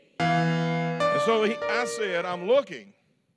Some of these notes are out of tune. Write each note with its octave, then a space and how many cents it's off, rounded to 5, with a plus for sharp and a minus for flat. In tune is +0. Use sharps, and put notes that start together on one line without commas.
E3 +0 B3 +0 F5 +5
D4 +0 D5 +0
A#4 +5 D5 +0